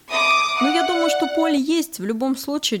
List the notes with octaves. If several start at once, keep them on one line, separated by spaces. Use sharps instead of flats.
E5 D6 D#6
F#5
D5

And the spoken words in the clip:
Ну, я думаю, что поле есть в любом случае.